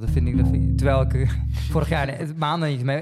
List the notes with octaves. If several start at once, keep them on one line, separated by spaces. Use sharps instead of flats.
E1 D#2
C#2 A2 E3 C4